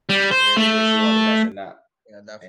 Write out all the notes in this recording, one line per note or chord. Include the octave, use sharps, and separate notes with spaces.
G3
C5
A3